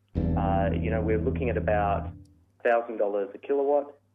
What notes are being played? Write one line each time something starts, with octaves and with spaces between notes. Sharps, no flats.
F1 E2 G2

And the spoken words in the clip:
uh, you know, we're looking at about $1,000 a kilowatt